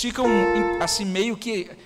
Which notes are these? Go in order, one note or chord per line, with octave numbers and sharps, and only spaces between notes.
F4 A4 A#4